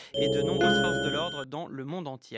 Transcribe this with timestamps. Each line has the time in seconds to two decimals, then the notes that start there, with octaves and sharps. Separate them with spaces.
0.14 C2 C#3 A4 C#5 G7
0.61 G#3 F4 F5 F#6 G7